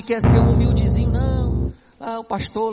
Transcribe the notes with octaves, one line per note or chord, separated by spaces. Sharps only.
C2 F2 A#2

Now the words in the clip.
que é ser humildezinho, não. Ah, o pastor